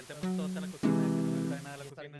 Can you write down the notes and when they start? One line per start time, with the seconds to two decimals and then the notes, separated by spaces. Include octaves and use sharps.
0.23 F#3
0.83 C3 E3 G#3